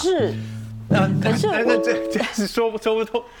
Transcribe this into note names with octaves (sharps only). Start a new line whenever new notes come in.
A2
A2 D3 D#3 F#3 G3
E4 A4 C#5